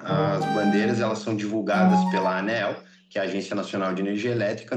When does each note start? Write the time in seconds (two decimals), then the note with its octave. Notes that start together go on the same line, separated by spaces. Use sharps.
0.09 D#3
0.41 G#3 G5
1.73 F#3 F#5
1.89 G#5
2.06 A#5
2.22 A5